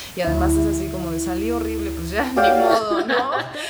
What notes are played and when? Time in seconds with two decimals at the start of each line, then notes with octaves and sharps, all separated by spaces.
0.24 D2 E4
2.36 F#4 G4 C#5 D5 F5 G5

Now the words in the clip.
Y además es así como de salí horrible, pues ya ni modo, ¿no?